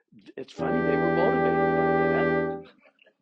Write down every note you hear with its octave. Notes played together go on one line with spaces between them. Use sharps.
E2 D4 G4